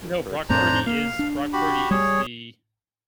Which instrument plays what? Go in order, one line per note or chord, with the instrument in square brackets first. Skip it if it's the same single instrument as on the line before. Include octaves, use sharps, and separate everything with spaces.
[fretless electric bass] F2 A2 C4 [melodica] D4 C5 A#5
[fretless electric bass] A#3 [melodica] F5
[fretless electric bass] D4
[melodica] F#4 G4 B5
[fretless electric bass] G3 [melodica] G#4 C#5